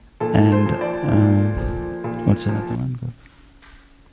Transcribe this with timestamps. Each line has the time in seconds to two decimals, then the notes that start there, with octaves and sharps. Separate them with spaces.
0.20 A#2 A4
0.52 C5
0.66 F3
0.81 D5
1.12 A#2
1.58 F3
2.04 A#2
2.49 F3